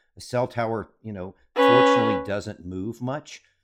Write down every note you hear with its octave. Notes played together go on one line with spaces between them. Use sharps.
C#4 B4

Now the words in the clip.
A cell tower, you know, fortunately doesn't move much.